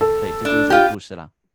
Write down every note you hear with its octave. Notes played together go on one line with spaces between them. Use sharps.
A4
D4
F4 G4